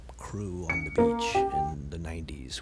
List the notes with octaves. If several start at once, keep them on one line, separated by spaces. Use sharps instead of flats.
C#7
A#3
G4